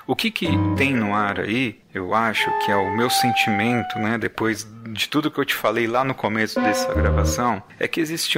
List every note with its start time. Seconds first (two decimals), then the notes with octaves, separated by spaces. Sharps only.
0.45 G2 F3 D#4
0.76 C#3 C4
2.38 G#4 A5
3.06 G5
3.66 F#5
6.56 B3 C5
6.95 D#2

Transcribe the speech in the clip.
O que que tem no ar aí, eu acho que é o meu sentimento, né, depois de tudo que eu te falei lá no começo dessa gravação, é que existe